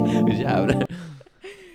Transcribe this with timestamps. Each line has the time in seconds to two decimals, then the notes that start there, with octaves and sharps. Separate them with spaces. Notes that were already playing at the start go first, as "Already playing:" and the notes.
Already playing: A#2 F3 A3 D4
0.46 C3 G3 D4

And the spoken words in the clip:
Jävlar.